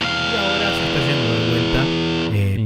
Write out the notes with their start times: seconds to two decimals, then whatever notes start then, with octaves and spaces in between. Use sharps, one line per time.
0.02 E2 F5